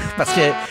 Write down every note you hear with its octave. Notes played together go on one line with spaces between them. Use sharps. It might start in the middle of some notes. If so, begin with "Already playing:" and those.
Already playing: G#3
A3 F#4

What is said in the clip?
parce que